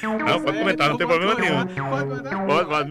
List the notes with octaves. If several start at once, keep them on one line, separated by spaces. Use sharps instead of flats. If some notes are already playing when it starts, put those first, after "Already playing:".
A3
D#4
F#3
C#3
G3